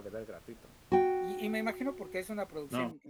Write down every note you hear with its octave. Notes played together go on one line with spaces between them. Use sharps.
F#4 G5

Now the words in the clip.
de ver gratuito. Y, me imagino porque es una producción